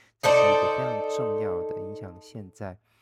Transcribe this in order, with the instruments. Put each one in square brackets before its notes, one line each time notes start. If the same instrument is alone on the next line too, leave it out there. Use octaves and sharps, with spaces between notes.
[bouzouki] D#4 A4 C5 D5